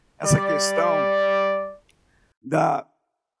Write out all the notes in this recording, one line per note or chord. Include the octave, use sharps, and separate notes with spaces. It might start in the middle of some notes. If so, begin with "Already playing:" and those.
G3 D5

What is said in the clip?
essa questão da,